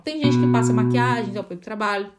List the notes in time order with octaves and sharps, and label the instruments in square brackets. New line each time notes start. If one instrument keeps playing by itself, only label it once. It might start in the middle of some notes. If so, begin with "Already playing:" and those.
[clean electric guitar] B2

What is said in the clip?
Tem gente que passa maquiagem depois do trabalho.